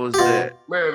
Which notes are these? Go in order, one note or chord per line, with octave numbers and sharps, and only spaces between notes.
G4
B2 F4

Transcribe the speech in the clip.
was that? Man,